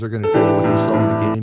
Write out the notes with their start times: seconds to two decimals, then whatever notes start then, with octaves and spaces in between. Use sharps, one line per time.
0.23 A4
0.34 E3 D4 G4
0.64 A2
0.94 A2